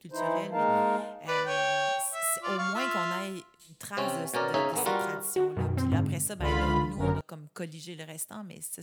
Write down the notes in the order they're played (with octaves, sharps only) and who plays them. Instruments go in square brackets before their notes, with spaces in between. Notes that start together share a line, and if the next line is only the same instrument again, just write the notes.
[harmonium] E3 D#4 E4 C5
G#3 A#3 D#4 A#4 F5 A5
[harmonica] B4 D5
C#5 G5
E5
F4 D5
F5 C#6
F4 E5
[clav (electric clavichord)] C3 C4 C#4
B2 C#4 A#4 D5
C#3 C#4 D#4 E5 G#5
A#1 A#3 B3
G3 F4 F#4 A#4
[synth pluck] F#4
F#2 B2 D#3
C4
G#2 D3
[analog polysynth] C#2 D3 F4 B5
G1 F#2 A#4